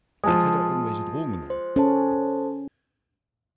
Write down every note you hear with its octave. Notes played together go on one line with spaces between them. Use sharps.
F3 G#3 A5 D#6
C5
C#4 A4 C5 A5